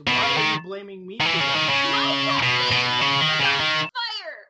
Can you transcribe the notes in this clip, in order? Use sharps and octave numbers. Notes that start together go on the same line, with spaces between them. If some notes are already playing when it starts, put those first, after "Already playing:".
B2
C#3
D#3
D#3
E3
C#3
D#3
C#3
B2
B2
C#3
D#3
C#3
D#3